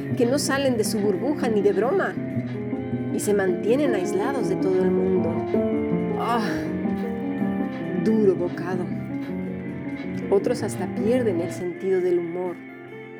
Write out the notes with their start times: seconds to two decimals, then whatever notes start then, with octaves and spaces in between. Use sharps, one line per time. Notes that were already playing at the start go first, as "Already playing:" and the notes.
Already playing: C#3
0.10 B2
0.29 F#3
0.47 B3
0.66 B2
0.85 G3
1.04 C4
1.22 F4
1.42 G3
1.60 D4
1.79 E3
1.98 A3
2.17 C3
2.35 B2
2.54 G#3
2.72 C4
2.91 B2
3.10 D4
3.29 F#3
3.48 A3
3.67 D3
3.85 F4
4.04 G#3
4.22 C#4
4.41 E3
4.60 D4
4.79 F#3
4.98 A#3
5.16 A2
5.35 F4
5.54 A3
5.72 D4
5.91 F3
6.10 G#4
6.28 A#3
6.47 D#4
6.66 F#3
6.85 G3
7.03 A#3
7.22 C#4
7.41 G3
7.60 C4
7.79 E3
7.97 G3
8.16 C#3
8.35 C3
8.53 D#3
8.73 G3
8.91 C3
9.10 C#4
9.29 F#3
9.47 A#3
9.66 D3
9.85 C#4
10.04 F#3
10.22 A#3
10.41 D3
10.59 A#2
10.79 G3
10.97 B3
11.16 A#2
11.35 E4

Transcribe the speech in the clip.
que no salen de su burbuja ni de broma y se mantienen aislados de todo el mundo. ¡Ah! Duro bocado. Otros hasta pierden el sentido del humor.